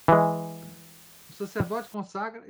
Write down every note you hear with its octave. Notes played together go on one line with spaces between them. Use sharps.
E3 G#3